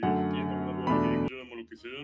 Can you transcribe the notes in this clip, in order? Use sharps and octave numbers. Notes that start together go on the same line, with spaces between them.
F#2 D3 A3 F#5
E2 B2 A3 D4 B5